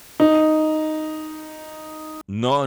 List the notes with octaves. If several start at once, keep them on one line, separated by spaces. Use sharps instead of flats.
D#4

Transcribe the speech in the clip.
No,